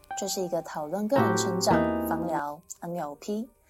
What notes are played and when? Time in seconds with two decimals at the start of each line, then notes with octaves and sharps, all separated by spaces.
0.11 G5
1.16 A2 C4 F#4 G4 A5 A#5
1.71 E2 E3 A#3 D#4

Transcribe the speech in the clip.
这是一个讨论个人成长、芳疗、NLP、